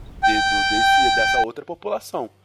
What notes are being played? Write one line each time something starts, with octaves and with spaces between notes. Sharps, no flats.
G5